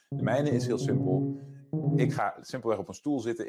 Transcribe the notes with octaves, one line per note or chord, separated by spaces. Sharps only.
C#3
B2
B2
C#3
B2
C#3
D#3
C#3
D#3
B2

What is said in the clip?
De mijne is heel simpel. Ik ga simpelweg op een stoel zitten.